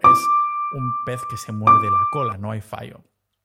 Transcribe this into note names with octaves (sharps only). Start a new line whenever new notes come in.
D6
D6